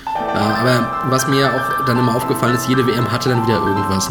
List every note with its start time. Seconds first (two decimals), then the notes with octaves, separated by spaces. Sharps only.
0.07 A5
0.15 E2 E3 A3 D5 G5
0.28 D5 G5
0.41 G5 C6
0.50 G6
0.54 E6 A6
0.67 D6 G6
0.84 D6
0.93 C6 E6
1.19 D6 G6
1.31 D6 G6
1.44 E6 A6
1.58 D6 G6
1.70 D6 G6
1.88 C6
1.96 A5 D6
2.22 C2 C3 E3 C6 E6
2.48 E6 A6
2.73 D6 G6
2.99 C6 E6
3.27 G5
3.35 A5
3.43 C6
3.50 A5 D6
3.67 G6
3.76 C6 E6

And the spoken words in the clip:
Ja, aber was mir auch dann immer aufgefallen ist, jede WM hatte dann wieder irgendwas,